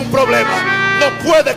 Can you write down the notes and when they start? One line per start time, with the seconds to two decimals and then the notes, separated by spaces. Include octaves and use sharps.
0.24 A4
0.34 A4
0.44 C#4
0.55 F#4
0.65 G4